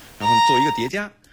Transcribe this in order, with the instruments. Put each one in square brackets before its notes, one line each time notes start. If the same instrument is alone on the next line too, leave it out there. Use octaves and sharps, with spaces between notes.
[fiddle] A#5